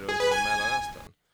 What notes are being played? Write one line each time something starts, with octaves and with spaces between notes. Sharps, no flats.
G#4
B4
G#5